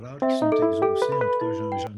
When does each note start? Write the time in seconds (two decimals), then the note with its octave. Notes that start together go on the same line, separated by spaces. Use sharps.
0.22 C4 E5
0.42 D#4
0.52 A4
0.62 E4
0.82 G4 A4
1.02 B4
1.12 B5
1.21 B4
1.41 E4
1.72 G5